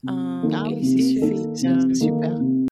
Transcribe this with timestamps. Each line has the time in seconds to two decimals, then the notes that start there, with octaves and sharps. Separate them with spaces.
0.03 C3
0.43 D#3 A#3 D#4 A4
0.82 C3
1.21 D#3 A#3 D#4 A4
1.62 C3
2.01 D#3 A#3 D#4 A4
2.40 C3